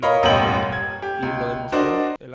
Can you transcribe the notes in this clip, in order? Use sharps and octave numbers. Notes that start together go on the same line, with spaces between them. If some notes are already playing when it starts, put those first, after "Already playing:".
A#4 C#5 D#5 F5 A#5 B5
D#1 A1 F#2 B2 G5 F#7
G#6
G4
C#2
D4 F#4 A#4 C5 D5 D#5